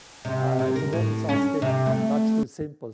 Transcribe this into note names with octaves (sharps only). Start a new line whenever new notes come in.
C3
C3
A#4
A2
C#4
C3
A3